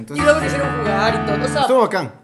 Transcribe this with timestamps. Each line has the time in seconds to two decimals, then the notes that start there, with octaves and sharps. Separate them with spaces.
0.18 E2 D6
0.41 D3
0.63 D3
0.85 A3
1.07 E2
1.29 D3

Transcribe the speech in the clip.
Entonces, Y luego le hicieron jugar y todo, o sea... Estuvo bacán.